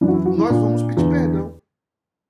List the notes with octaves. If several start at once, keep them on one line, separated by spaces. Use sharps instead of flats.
F#2 E3 D4
F#4
E4
F#4
E4
A#2 D4
E2 D3